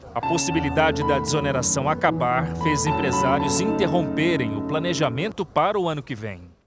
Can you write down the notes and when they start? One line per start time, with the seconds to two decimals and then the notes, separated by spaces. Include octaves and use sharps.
0.22 C#3 A5
0.49 E2
0.76 A3
1.02 D#3 B5
1.28 F#2
1.55 F#2
1.81 B3
2.08 E3
2.34 E2
2.60 A3 B5
2.87 F#2 A5
3.13 C#3 B5
3.40 A3 A5
3.66 D#4
3.92 D#4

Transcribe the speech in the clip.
A possibilidade da desoneração acabar fez empresários interromperem o planejamento para o ano que vem.